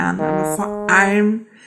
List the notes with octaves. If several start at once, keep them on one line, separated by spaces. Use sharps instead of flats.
D#3
G#3